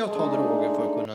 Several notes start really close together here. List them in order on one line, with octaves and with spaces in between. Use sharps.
G#3 A3 D4 D#4